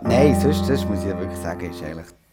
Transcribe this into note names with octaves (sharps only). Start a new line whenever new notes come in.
F2 G3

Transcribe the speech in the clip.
Nein, sonst, sonst muss ich ja wirklich sagen, ist eigentlich,